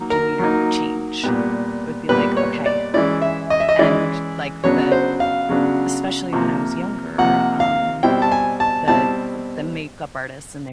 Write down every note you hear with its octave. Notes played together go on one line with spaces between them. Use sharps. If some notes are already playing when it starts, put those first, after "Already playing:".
Already playing: F#3 A#3 D#4
A#4
F#3 A#3 D#4
A#2 G3 B3
A#2 G3 B3 B4
C#5
D5
E3 G#3 C#4 E4 D5
E5
D#5
E5
D#5
E3 G#3 C#4 E4 D5
C#3 F#3 B3 D4 C#5
C5
F5
C#3 F#3 B3 D4
C3 F3 A#3
C3 F3 A#3 F#5
F5
B2 G3 C4 E4 G5
A5
G#5
A5
B2 G3 C4 E4 A5